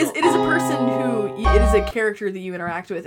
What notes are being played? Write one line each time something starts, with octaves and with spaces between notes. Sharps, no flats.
C3 G#4 A#5 B5
B1 D#5 G5 C#6